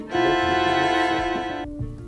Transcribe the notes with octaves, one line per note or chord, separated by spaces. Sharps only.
E4 F4 A4 C5 E5 F#5